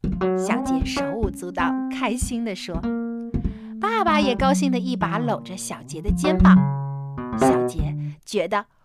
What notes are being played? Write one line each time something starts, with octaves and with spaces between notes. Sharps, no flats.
F#3
F3
F#3
C#4
C4
C4
C#4
C#4
C4
B3
B3
A#3
A#3
A3
G#3
G3
F#3
E3
A#2
E3
F3
F#3
F#3
C#3
B2
A2
C3
B2
D3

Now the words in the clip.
小杰手舞足蹈，开心地说：“爸爸也高兴的一把搂着小杰的肩膀。”小杰觉得